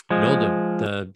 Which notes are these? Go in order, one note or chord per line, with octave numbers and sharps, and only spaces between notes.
F3 G#3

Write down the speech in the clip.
No, the the